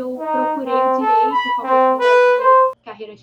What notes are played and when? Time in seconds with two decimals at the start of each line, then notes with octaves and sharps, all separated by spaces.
0.19 D#4
0.65 C4
1.00 A4
1.32 B5
1.63 C4
2.00 B4
2.39 C5